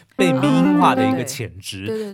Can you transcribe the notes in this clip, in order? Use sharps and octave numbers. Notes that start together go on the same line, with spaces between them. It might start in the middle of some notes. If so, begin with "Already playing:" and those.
C4
D4
C4
D4
C4
C4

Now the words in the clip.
被迷音化的一个潜质。对对。